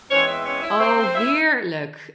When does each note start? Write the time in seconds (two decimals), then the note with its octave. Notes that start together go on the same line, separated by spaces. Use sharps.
0.09 E2 E3 G#3 C4 C#4 C#5
0.27 E4 E5
0.45 C#4 C#5
0.62 E4 E5
0.79 C4 C5
0.97 C4 C5
1.15 E4 E5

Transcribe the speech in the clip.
Oh, heerlijk.